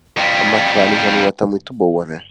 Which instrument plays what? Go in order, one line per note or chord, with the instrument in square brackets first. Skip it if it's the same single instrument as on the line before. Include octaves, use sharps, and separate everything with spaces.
[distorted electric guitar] F2 G3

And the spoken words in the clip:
a McLaren já não ia estar tá muito boa, né?